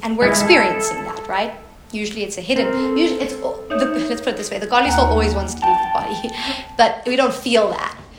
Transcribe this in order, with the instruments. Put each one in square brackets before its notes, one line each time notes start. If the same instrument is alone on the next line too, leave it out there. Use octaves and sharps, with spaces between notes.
[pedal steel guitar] G#3 E4
A4
[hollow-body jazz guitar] C4 [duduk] A#4
[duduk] A4
[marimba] D#4 C#5 E5 G6
D#2 A#3 F#5 G#5 A#5
[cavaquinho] G5 A5